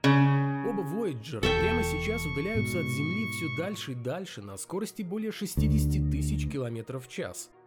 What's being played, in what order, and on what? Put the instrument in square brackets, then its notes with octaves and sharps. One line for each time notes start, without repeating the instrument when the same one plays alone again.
[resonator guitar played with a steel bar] C#3
[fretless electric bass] E1 E2 [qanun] A4 E5 G5 [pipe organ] C#6
[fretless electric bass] G#2 B2
D2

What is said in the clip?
Оба Вояджера прямо сейчас удаляются от Земли все дальше и дальше на скорости более 60 тысяч километров в час